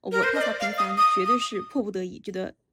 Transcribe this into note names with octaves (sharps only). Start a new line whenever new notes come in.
A#4
C5
D#5
D5
F5
D#6
D#6
D#6